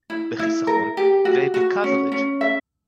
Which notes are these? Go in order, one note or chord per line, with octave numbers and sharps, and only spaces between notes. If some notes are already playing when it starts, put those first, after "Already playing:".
E4
E4
A#4
G4
F#4
F#4
C#4
C#4
E5